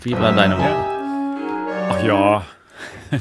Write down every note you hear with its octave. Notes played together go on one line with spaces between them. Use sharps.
F#1 D#4 F#4 A#4 E5
G4 G#5
C#4
F#3 D#4 G#4 A#4
A#2 F#3 G4 C#5 D5
D4 D#4